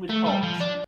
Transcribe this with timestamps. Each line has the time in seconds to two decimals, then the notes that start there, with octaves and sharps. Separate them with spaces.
0.09 A3
0.26 G3
0.43 F3
0.61 D4